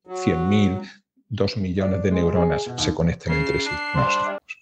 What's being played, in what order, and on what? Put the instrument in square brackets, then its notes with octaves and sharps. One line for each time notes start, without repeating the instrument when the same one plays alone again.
[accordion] F#3
[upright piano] D4
G#3
G#4
B2
D#2
[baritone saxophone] C#3 [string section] C7
[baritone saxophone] D4
[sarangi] G3 [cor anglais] C5